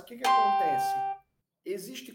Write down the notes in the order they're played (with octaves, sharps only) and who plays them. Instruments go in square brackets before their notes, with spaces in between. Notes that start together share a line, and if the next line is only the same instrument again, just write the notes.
[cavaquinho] G4 C6